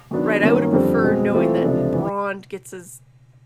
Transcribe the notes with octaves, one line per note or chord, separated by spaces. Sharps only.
D#3 F#3 B3 D4
G2 D#3 F#3 A#3 C#4
F2 D3 G3 C4
B2 G#3 C4
E3 A3 C4 F4
C#2 C3 F3 A3 D4
E3